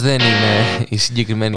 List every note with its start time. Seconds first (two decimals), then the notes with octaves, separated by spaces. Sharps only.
0.20 F#3 A#3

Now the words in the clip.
δεν είναι η συγκεκριμένη